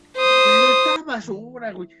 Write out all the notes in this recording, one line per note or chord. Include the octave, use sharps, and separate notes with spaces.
C5 D#6